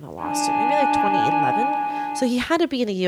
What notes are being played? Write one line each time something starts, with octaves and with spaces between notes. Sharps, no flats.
D4 G#5